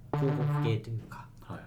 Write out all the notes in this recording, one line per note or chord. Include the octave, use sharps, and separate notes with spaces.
D3
D3